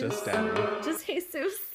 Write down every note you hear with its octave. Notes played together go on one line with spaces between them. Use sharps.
G#3
A3
G#3